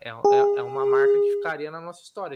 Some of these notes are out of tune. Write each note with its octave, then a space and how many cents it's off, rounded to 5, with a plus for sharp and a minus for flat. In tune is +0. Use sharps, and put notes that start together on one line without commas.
G#4 -35